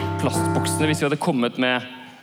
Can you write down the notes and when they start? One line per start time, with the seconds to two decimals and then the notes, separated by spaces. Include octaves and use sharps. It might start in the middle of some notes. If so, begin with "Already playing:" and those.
Already playing: G2 E3
0.34 G2 E3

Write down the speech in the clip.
plastboksene hvis vi hadde kommet med